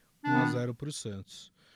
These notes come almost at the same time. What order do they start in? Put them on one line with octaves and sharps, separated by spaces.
D4 D#3 B3